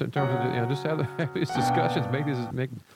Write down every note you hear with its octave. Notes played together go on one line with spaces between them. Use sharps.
C#3 F#3 C#4 F#5
F#5
B2 A#3 D4 G5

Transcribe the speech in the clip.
In terms of you know, just have, have these discussions, make these make